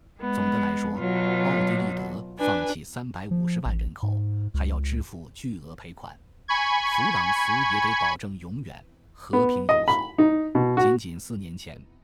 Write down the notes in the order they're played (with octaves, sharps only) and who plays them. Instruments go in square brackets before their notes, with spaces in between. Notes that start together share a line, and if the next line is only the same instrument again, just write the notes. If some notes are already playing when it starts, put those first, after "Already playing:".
[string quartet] G#3 [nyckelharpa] B3
[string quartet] B2 F#3 [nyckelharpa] F4
[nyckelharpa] D4 [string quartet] B4 G#5
[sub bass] F3
A1
G#2
C#2
[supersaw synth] G#5 B5 C#6 G#6
[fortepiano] B3
D#5
B5
D#4
B2
F#4